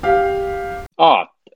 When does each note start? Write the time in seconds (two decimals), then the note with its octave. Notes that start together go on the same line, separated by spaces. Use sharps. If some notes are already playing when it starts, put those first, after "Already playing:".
0.03 G4 F5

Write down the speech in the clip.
Oh,